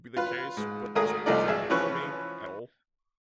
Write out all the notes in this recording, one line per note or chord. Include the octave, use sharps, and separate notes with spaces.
F4 B4
G#2
G#1 A3 G#4 A#4 D#6
C2 F3 A3 D#4 A#4 D5
G#1 G#4 E5
E3 F3 C#4 B4 C#6